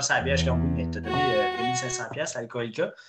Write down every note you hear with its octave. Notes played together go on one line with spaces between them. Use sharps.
E2
F#4
F#4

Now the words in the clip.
sur la bière. Je suis comme oui, mais t'as donné euh, 2500 pièces à Alcoolica.